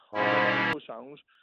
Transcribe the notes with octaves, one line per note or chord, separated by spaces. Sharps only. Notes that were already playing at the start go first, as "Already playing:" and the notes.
G#2 B2 G3 A#3 C#4 E4